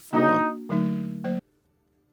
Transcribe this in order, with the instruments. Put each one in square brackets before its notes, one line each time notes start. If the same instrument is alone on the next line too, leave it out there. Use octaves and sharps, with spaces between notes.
[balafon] A#3 D4 F#4 [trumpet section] D#4
[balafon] D3 F#3 A3 D#4
F#3 A#3 C5